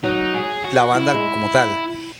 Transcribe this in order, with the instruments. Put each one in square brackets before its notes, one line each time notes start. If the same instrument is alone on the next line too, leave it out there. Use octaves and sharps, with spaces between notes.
[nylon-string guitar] F#3 [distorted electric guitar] D#4
[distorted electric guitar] G#4
F#4
E4
[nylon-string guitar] G#3